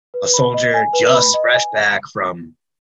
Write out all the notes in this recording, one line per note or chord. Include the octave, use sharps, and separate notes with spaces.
B4
B5
D#5
G#5
B4
B5
D#5
G#5